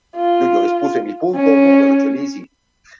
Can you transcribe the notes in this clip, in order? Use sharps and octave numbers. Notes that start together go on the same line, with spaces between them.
F4
C#4